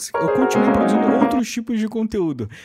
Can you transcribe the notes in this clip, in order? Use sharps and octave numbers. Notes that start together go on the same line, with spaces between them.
A#4 C#5
G#4 C5
F#4 A#4
G#3 C4
A#3 C#4
D#4 F#4
D#4 F#4
A#3 C#4
A#3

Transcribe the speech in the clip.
eu continuei produzindo outros tipos de conteúdo.